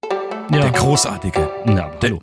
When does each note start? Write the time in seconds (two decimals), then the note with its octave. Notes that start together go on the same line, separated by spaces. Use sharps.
0.03 A4
0.10 G3 G4
0.31 A3 A4
0.53 G3 G4
0.74 F#3 F#4
0.95 E3 E4
1.36 G3 G4
1.67 G3 G4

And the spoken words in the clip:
ja. der Großartige, ja, aber der hallo.